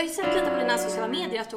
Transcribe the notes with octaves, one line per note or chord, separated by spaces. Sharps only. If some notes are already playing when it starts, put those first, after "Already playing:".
F#3 D4 E4 F4 D5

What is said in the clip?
har ju sett lite på dina sociala medier att du